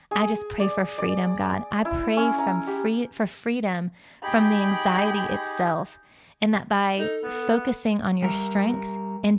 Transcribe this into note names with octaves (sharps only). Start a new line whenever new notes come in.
G#4
D5
D5
E4
C#4
A#5
G4
D#4 G4 G#4 G5 B5
D#4 A4
B3
G3 A#4